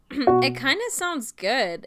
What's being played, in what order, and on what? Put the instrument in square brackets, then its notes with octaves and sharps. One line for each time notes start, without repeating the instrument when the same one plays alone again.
[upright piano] B2 F#4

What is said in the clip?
it kind of sounds good.